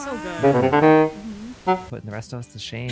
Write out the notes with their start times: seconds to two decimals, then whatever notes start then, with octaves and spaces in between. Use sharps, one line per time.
0.43 C#3
0.53 B2
0.62 C3
0.72 D3
0.81 D#3
1.67 F#3